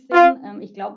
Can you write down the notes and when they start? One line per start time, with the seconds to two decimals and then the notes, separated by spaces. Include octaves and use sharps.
0.11 F4